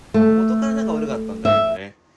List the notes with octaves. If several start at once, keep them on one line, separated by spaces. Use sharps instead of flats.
A3
E5